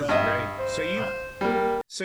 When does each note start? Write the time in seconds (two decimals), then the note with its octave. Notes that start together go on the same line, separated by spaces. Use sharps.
0.09 G2 D#5 E5
0.59 C5
1.41 G3 A#3